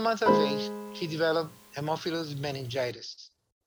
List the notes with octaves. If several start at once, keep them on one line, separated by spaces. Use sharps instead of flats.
G#3 C5 B5